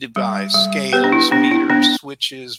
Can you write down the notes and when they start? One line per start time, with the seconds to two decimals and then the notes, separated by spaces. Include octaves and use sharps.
0.16 G3
0.54 G3
0.93 B3 G4 B4
1.04 D4
1.12 E4
1.31 B3 D4
1.51 E4
1.70 B3 D4